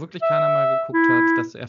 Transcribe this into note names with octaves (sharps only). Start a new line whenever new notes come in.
E5
E4